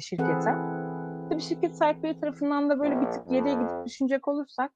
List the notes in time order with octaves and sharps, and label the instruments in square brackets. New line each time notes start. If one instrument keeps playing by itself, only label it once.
[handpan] E3 C4 G#4 A4 B4 F#5
[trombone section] A#1
F2